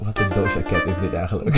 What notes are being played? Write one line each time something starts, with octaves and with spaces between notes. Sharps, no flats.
D#4 G4 D5
D4 F4
C5
D4
C4 D#4 D5
D4
D#4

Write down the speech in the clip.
Wat een Doja Cat is dit eigenlijk?